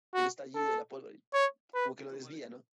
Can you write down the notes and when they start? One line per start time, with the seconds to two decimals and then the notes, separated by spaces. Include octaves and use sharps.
0.14 F#4
0.55 A4
1.34 C#5
1.74 B4